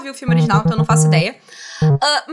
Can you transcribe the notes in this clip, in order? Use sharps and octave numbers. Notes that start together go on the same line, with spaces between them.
E3
D#3
D#3
E3
D#3
D#3
D#3
C#3